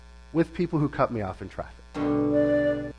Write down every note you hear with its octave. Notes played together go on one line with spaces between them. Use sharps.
G2 B2 D3
D5